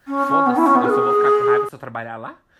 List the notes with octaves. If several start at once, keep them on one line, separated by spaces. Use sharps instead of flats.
C#4
C#4
B3
E4
C#4
B3
B4
G#4